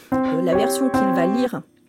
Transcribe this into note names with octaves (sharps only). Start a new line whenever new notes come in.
C4
G4 C#5
C4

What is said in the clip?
Euh, la version qu'il va lire